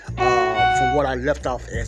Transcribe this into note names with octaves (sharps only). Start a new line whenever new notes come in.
F#4
F#5